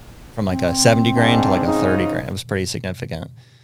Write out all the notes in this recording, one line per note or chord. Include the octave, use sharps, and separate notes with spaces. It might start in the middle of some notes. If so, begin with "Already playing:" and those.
C4
G#2 D4
G#2 C#3 D#4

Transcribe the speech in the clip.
from like a 70 grain to like a 30 grain. It was pretty significant.